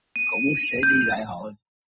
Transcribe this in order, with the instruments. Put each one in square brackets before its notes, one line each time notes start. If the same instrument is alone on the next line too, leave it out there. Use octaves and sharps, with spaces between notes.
[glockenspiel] D#7
G6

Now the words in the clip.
cũng sẽ đi đại hội